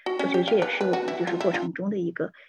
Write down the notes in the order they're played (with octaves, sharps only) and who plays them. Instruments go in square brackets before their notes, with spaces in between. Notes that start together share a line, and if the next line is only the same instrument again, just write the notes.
[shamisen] F#4
C#4
G4
F5
B4
B4
F#4
E4
F4
E4
F4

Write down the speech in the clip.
我觉得这也是我们就是过程中的一个